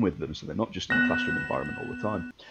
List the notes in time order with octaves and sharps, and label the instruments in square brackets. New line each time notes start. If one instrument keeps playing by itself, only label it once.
[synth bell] B3 E7 [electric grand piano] F#6 A#6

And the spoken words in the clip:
with them, so they're not just in the classroom environment all the time.